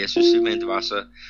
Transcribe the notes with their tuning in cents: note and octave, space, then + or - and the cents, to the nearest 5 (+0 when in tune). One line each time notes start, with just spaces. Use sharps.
F4 -20